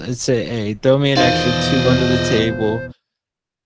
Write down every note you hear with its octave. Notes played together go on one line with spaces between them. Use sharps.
E2 B2 D#3 F4 C5 D5 D#5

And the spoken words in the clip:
I'd say, hey, throw me an extra two under the table.